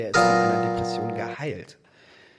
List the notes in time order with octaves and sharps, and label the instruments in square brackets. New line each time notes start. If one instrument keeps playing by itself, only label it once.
[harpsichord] A#2 F#3 B3 A#4 A#5 D#6